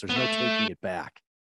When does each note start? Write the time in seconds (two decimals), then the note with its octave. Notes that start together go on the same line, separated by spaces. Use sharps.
0.09 B3
0.16 A3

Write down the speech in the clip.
There's no taking it back.